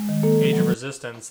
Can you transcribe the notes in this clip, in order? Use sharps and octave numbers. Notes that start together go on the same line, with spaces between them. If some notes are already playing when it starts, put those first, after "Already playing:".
Already playing: G#3
D#3
A#3 A4
F3
F#3